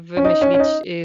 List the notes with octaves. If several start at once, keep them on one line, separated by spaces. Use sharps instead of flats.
C#4
D#4
C#4
C#4
D#4